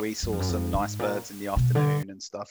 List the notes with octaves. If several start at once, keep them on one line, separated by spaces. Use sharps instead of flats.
F#2
F2
F#2
F2
G#2
A#2
B2
D3